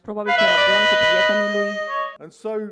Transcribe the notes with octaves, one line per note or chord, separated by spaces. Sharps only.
B4 F5
E5
D#5
D5
D#5
C#5